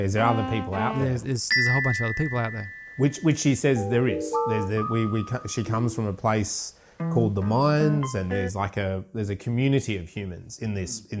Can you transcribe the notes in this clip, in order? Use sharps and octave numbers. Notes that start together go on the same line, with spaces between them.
C4
A3
A6 B6
G4 B4 G5
D#4 F#4 G#4 A#4 B4 D5
A#4 A5 D6 E6
D6 D#6
E4
E3
B1
G#3
C6
B3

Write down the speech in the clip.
Is there other people out there? There's, there's there's a whole bunch of other people out there. which which she says there is. There's the we we she comes from a place called the mines, and there's like a there's a community of humans in this in